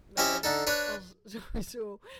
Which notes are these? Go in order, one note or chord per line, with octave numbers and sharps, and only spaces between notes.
C4 C#4 E4 G4 D#5 E5
D3 D#4 A4
D4 B4 C#5